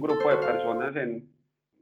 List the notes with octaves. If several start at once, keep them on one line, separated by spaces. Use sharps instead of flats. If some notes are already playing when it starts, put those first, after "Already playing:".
A4
C5
F#4
F5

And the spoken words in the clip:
grupo de personas en,